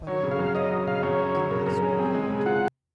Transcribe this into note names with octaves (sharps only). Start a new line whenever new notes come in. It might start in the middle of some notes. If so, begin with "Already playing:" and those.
F#3 C#5
C#3
F5
F#2
C#4 D#5
F#3
C#3 F5
F#2 C#5
C#4
F#3
C#3 A#4
F#2 A#4
C#4 G#4
C4 G#4
G#3
C#3
F4 F#5